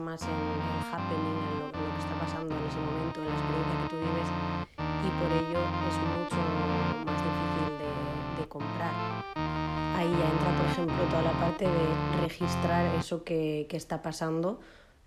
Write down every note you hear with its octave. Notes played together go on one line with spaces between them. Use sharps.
F2 D#3 A#3
A#3
G2 F3 C4
C4
F2 D#3 D4
D2 C3 F3 D#4
D2 D3 F3
F2 D3 F3
D#2 D#3 D4
C4
D#4
F2 D#3 F4
F4
D#4
D4
F2 D3 F3 A#3
A3
A#3
A#3
F2 D3 F3 D4
D2 C3 F3
A2 F3 D#4
F4
A4
G4
D#2 D#3 D#4
F4
D#4
F4
D#4
D4
D2 D3 F3 D#4
C4
D2 C3 F3 D#4
D2 D3 F3
F2 C3 F3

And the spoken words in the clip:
más en el happening, en lo, lo que está pasando en ese momento, en la experiencia que tú vives y por ello es mucho más difícil de, de comprar. Ahí ya entra, por ejemplo, toda la parte de registrar eso que, que está pasando